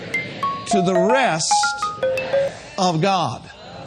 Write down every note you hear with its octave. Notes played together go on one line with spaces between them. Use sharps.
C7
C#6
F5
E5
A5
G#5
F6
D#6
C5
E7
C#5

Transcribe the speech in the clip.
to the rest, of God.